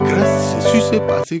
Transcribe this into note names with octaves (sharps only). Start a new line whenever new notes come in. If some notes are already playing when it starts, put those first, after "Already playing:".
Already playing: G2 D3 G3 B3 D5 F#5
C#5 E5
B4 D5
B4 D5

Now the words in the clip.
grâce, c'est sur ce passé